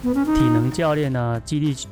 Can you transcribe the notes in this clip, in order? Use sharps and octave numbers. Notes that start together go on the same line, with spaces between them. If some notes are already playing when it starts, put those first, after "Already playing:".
B3
C#4
D#4